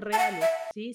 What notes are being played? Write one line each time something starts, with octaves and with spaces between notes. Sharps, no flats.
A5
F#5
E5